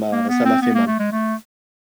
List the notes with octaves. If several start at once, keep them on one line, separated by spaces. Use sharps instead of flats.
A#3
B3
C4
B3
A#3
A3
G#3
A3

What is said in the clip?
fait mal.